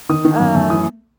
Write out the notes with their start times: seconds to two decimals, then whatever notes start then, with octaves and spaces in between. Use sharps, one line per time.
0.09 D#3 D#6
0.25 D#3
0.40 F#2
0.55 F#2
0.70 E3 D#6